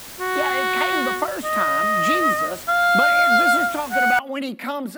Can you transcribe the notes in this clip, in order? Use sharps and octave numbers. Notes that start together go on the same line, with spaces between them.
F#4
D#5
F5
F#5